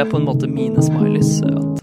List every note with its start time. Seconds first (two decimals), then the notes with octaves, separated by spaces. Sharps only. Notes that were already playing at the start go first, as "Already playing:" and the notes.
Already playing: A3
0.13 D#3
0.34 D#3
0.56 A3
0.77 D#3
1.00 G#3
1.21 D#3
1.44 C#4